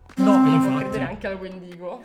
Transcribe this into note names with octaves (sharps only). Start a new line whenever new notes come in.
C4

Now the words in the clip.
No, ciascuno può infatti. credere anche al Wendigo.